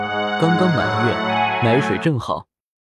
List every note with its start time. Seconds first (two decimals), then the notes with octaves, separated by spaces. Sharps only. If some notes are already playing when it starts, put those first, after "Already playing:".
Already playing: G#2 G#3 F#5
0.83 A2 F#3 A3
1.29 G#5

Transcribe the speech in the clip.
刚刚满月，奶水正好。